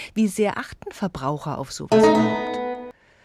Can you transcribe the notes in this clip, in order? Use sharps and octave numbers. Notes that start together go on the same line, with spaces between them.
A3
D#4
B3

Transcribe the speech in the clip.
Wie sehr achten Verbraucher auf sowas überhaupt?